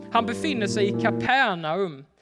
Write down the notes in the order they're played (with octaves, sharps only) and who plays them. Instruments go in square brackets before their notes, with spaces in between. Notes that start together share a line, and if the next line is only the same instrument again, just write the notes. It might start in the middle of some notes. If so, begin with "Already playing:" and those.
Already playing: [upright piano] A2 G3 D4
[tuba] G2 [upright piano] F4
[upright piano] G3
[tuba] A#2
[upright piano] A2
E3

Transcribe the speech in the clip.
Han befinner sig i Kapernaum.